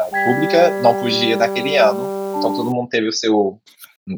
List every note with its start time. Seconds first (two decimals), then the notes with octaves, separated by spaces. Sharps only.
0.13 G3 G5 G#6 B6
2.34 D4 A5